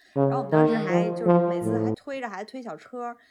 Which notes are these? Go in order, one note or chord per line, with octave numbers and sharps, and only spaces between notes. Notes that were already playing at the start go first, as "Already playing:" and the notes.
C#3
D#3
F3
F3
A2